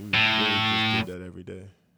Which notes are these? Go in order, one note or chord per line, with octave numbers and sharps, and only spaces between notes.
A2